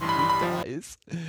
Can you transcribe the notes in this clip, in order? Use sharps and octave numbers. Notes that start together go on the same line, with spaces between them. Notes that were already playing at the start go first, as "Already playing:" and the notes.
Already playing: A1 G2 E3 C6
B5
B5
B5
F3